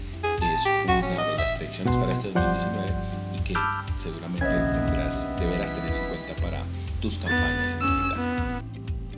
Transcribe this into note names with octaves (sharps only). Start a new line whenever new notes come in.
G#4
A5
G4
F#4
C#4
D#5
E5
B2 F#5 C6
F3 G3 D5 F#5 C6 G6
A5 B5 D6 E6 F6 G6
A#1 D#2 B3 C#4 B4 D#5 E5 G#6
E3 B6
B3 A6
C#4 E6
B3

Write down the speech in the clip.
es una de las predicciones para este 2019 y que seguramente tendrás, deberás tener en cuenta para tus campañas en digital.